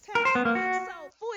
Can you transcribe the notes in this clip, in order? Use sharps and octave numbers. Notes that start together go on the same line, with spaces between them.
A#4
C5
B3
A#3
F#4